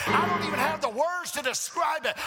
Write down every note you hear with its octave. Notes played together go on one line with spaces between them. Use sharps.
G#1 A2 G3 G#4 A#5 C7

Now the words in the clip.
I don't even have the words to describe it.